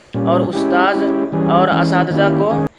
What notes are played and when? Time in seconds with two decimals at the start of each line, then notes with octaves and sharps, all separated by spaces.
0.14 A#2 G3 C#4
0.53 G#3 C#4 E4 G4
0.92 G#3 C#4 E4 G4
1.32 E3 G3 C#4 G#4
1.71 E3 G#3 C#4
2.10 D#3 A#3 C#4 E4 G4
2.50 D#3 G#3 C#4 G#4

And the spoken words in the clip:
اور استاذ اور اساتذہ کو